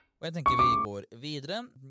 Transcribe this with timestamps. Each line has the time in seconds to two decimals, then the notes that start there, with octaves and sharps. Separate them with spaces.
0.46 C#6
0.59 D6